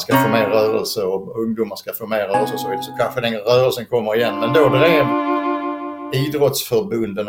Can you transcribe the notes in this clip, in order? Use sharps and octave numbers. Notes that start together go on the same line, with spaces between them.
C3 C#4 C#5 A#5
C3 B3 D#4 G#5
D4 F4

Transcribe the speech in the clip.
ska få mer rörelse och ungdomar ska få mer rörelse och så vidare. Så kanske den rörelsen kommer igen. Men då drev idrottsförbunden,